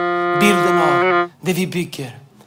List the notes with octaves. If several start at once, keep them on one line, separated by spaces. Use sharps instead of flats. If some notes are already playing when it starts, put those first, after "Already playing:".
Already playing: F3
F#3
F3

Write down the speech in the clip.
bilden av det vi bygger